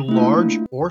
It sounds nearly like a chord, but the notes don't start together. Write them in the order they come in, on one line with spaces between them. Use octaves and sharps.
A3 E4 A#3 F4 D4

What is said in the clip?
large or